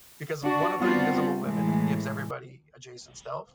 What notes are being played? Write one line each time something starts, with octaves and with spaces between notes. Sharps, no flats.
D4 F#4
G3 B3 C4 D4 F4 F#4
A2 E3 G#3 A3